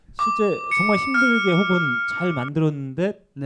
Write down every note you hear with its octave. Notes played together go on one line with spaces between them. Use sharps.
D6
C#7
F6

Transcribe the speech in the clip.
실제 정말 힘들게 혹은 잘 만들었는데 네.